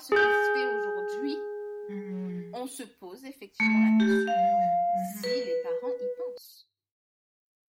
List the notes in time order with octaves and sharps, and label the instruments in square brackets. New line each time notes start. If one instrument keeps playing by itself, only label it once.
[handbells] G#4 G6
[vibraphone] A3
G4
F5
B4